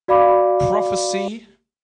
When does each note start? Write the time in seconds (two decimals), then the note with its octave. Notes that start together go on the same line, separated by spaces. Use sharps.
0.08 F#4 D5 F5 B5 D6